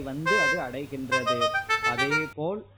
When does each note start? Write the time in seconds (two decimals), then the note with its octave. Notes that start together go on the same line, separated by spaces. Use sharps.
0.26 C5
1.12 C5
1.27 D#5
1.41 D#5
1.54 G5
1.70 A4
1.83 A4
1.98 G4
2.11 A#4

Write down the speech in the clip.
வந்து அது அடைகின்றது. அதேபோல்